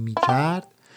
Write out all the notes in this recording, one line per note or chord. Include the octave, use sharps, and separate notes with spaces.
E4
F4
G4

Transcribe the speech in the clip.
می کرد